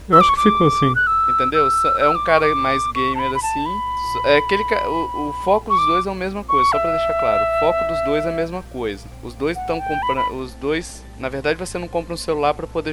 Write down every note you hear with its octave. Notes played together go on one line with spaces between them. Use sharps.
E6
D6
C#6
D6
F#6
E6
E6
E6
D6
C#6
D6
C#6
A5
B5
B5
A5
B5
C#6
D6
C#6
E5
F#5
G5
B5
B5